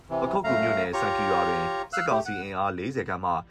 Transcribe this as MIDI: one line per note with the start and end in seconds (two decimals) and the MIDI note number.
0.10 0.35 48
0.10 0.35 52
0.44 0.83 42
0.44 0.83 57
0.44 0.83 77
0.44 0.83 82
0.93 1.82 65
0.93 1.82 67
0.93 1.82 73
0.93 1.82 82
0.93 1.82 85
1.93 2.06 77
1.93 2.06 88
1.93 2.06 90
2.10 2.20 57
2.10 2.20 67
2.26 2.41 78